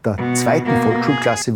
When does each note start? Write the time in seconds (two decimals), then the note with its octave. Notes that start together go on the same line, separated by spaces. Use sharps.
0.17 B2
0.66 B2 A#3
1.07 G#4